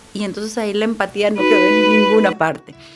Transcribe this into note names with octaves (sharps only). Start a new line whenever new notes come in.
D#4 F#4 B4